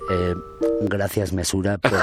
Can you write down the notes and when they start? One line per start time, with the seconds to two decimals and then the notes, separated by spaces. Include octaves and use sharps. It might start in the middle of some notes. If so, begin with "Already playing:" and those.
Already playing: G4 A#4 D6
0.08 E6
0.61 E4 A#4 D5